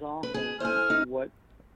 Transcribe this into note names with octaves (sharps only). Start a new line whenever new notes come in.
B4
G#4
E4 A4 C5 G#5 F6
D#4